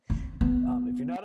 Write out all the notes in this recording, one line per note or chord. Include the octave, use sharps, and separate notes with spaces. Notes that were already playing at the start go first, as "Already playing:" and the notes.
C4
B3